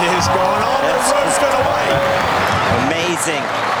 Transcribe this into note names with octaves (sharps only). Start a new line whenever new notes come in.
C#4
C#4
D4
C#4
D4
C#4
C#4
D4
C#4
B3